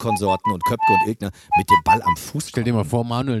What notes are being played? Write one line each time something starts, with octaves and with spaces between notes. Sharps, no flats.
G#5
A5
B5
B5
A5
G#5
B5
A5
B5